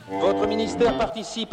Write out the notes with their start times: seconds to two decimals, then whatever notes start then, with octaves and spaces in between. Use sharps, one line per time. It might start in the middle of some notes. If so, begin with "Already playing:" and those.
0.09 G2
0.65 F2
0.75 F#2
0.86 C3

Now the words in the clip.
Votre ministère participe